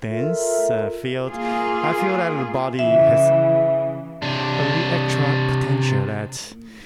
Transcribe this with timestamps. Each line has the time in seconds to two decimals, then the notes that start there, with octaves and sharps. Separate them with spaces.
0.08 F4 A4 A#4 E5
1.28 A#3 F4 G#4
2.79 C#3 E3 E5
4.22 C3 D4